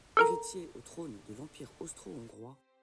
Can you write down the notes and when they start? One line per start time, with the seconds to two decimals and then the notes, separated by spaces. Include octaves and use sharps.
0.17 A4 A#4 A#5